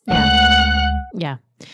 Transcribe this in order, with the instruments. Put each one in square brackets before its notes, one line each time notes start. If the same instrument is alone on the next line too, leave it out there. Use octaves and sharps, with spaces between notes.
[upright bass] D2 G#3 [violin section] F#5 F#6